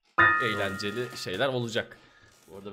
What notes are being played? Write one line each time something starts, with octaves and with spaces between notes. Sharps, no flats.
D#6 F6 A6 A#6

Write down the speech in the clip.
Eğlenceli şeyler olacak. Bu arada